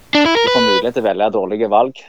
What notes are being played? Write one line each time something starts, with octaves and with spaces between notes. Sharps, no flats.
D4
E4
A#4
B4